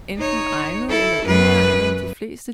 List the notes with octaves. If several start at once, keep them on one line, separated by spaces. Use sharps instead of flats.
D#4 C#5
E4 A4
F#2 B4